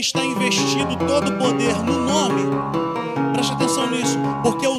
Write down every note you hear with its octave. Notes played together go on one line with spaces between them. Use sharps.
E3
G3
C#3
F2
E3
G3
C#3
F2
E3
G3
C#3
C#2
E3
A#3
C#3
C#2
E3
A#3
C#3
C#2
E3